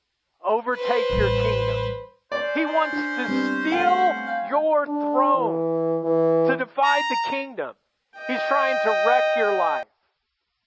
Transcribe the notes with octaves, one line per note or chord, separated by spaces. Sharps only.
B4 C5
A1 G3
C#4 C5 D5
D4
G3 B3 C4
A3 F5 F#5 G#5
F5 G5 G#5
D4
E3
E3
A#5
D#5 G5